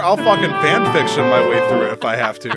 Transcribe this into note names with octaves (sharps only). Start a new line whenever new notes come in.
A2 E4
E3 G3
A2 G4
E3 G3
B2 A4
F#3 A3
B2 C5
F#3 A3
B2 C5
G3 B3 E4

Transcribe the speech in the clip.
I'll fucking fan fiction my way through it if I have to.